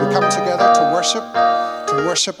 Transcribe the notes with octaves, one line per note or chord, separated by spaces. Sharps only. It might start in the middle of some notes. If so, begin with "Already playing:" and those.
Already playing: E2 C#3 G3 B3
D#5 G5
A#2 A#3 D#4
A#2 A#3 D#4
G#4
A#4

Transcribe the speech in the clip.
We come together to worship, to worship